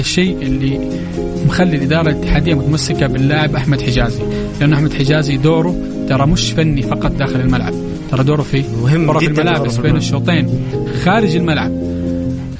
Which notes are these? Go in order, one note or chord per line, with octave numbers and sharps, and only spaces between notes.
D#3
C4 D#4 G#4
D#3
C4 D#4 G#4
F3
C4 F4 G#4
F3
C4 F4 G#4
F2
F3 C4 D#4 G#4
F2
F3 C4 D#4 G#4
C3
G#3 F4 G#4
C3
G#3 F4 G#4
C3
G#3 D#4 G#4
C3
G#3 D#4 G#4
D#3
C4 F4 G#4
D#3
C4 F4 G#4
D#3
G#3 C4 D#4
D#3
G#3 C4 D#4
A#2
G#3
D#4
A#2
G#3 D#4
F3
C4 G#4
F3
C4 G#4
D#3
G#3 F4
D#3
G#3 F4
D#3
A#3 F4 G#4
D#3
A#3 F4 G#4
A#2
F3 C4 F4
A#2
F3 C4 F4
C3
D#3 A#3 G#4
C3
D#3 A#3 G#4
F2
F3 C4
F2
F3 C4
C3